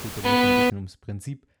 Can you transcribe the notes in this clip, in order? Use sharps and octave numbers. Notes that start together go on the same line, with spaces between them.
B3